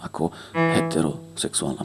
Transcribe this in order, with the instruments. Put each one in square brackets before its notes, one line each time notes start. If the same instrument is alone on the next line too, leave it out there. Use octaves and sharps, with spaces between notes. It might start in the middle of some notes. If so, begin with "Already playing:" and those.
[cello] E3